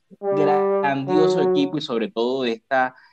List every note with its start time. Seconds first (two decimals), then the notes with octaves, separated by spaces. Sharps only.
0.23 G3
1.08 F#3
1.37 F#3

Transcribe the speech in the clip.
grandioso equipo y sobre todo de, esta,